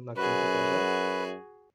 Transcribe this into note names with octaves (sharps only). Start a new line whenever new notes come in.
F#2 F#4 G#4 B4